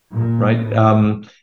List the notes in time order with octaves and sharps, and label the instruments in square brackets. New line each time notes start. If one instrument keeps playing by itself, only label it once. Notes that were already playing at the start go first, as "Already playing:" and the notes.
[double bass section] A#2
A2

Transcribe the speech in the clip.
right? Um,